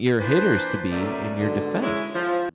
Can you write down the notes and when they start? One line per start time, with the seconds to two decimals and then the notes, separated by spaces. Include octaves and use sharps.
0.19 E3 F3 A#3 D4 B4 C5
0.90 F#2 A#2 F#3 A3 D5 E5
1.39 G#2 B2 D3
1.80 G#3 C#4 E4
2.13 F3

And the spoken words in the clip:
your hitters to be in your defense? Mm-hmm.